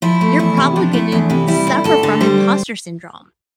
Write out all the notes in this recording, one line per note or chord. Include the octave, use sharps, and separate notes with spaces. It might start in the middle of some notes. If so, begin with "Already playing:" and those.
F3 E4
A3
E2 E4
C3
F3 D4
A3 E4
E2 D4
C3 E4
G3 E4
D2
D2 A4
D3
G3 C5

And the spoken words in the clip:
you're probably going to suffer from imposter syndrome.